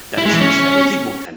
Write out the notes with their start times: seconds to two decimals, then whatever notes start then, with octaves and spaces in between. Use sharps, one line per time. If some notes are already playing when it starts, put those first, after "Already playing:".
0.18 E4
0.26 G#3
0.33 E3
0.41 C#4